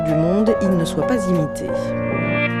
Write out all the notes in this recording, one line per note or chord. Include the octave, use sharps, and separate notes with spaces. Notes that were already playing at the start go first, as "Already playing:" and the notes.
Already playing: A2 E5
D#5
D5
C#5
A#2 F#3 C5
C#5
C#5
C5
C#5
C3 E3 G3 D5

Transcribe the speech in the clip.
du monde, il ne soit pas imité.